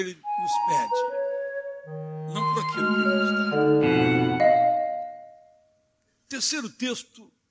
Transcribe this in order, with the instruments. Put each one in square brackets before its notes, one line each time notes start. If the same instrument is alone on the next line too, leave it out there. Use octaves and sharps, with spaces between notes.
[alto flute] G#5
A#5
B4
C#5
[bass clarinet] D#3
[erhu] C6
[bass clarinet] G#3 [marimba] A3 F#4 [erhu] F6
[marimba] C#5
[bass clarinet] D3 [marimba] D#4 A4 D5
[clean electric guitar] F2 B2 [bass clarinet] G#2 [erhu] F#5
[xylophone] D#5 F5